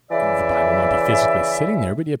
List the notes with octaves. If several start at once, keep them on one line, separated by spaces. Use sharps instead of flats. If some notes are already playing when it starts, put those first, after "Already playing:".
C#3 E3 D5 E5